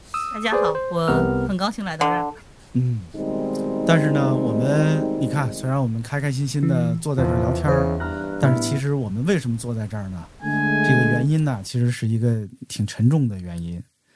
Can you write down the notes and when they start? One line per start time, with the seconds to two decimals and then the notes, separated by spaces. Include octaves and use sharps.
0.14 D#6 E6
0.52 G#4 B4 C5 D5
0.75 C5
1.08 C2 C3 B3 A#4 F6
2.01 D3
3.16 B2 D#3 G3 G#3 C4 D#4
6.63 E3
7.18 E2 C3 F3
7.67 C#3 E3 C5 C#5
8.00 G2 A#5 F6 F#6
8.42 A2 B3 E4 F6
10.42 D3 G#3 A3 G#5